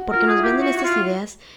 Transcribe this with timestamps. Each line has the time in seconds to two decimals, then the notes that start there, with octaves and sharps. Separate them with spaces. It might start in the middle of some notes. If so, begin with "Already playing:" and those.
Already playing: F#4
0.10 F4 A#4
0.27 G#4
0.38 E4
0.43 G4
0.61 F#4
0.77 F#4
0.84 F4